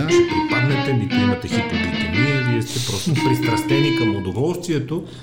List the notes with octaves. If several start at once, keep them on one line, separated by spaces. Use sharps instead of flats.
F4
D#4
D4
C#4
B3
A#3
A3
A3
D4
D#4
D#4
E4